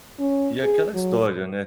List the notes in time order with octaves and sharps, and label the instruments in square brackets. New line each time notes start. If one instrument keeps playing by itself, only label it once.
[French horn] C#4
G#4
F#3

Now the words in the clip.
E aquela história, né?